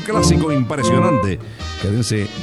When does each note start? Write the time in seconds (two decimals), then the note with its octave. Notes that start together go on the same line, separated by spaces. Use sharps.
0.13 E2 D3 F3 C5
0.47 D5
0.80 A2 F3 C5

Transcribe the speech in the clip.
clásico impresionante. Quédense